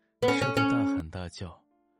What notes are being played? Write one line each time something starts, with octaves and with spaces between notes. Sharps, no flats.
B3
C#4
C#4
C#4